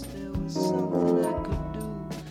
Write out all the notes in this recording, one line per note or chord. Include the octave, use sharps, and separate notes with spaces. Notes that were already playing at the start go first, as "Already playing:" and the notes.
Already playing: C#4
F#2 D#4
F2 E4
D#4
E4